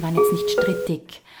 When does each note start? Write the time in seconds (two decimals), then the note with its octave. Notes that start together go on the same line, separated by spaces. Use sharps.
0.17 G#4
0.58 B4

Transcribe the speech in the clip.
waren jetzt nicht strittig.